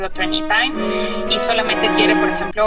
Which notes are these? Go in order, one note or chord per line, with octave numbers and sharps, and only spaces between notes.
D#4
F#3 G#3 A3 A#4 D5 D#5
B3 E5
F3 F#3 D#4 G#5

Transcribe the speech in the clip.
Doctor Anytime, y solamente quiere, por ejemplo,